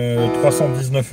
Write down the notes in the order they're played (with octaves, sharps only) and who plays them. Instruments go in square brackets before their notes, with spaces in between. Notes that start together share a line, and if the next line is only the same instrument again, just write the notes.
[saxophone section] B2 E3